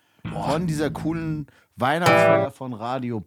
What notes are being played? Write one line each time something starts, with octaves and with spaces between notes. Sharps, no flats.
A1 D2 D#3
A2 E3 F3 G3 G#3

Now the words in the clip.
Von dieser coolen Weihnachtsfeier von Radio Bob.